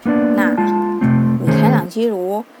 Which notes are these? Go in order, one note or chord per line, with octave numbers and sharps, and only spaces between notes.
A#3 B3 D4 D5
G#3 F4 A5
C3 A3 C4
D#3 A3 C#4 G#4 C5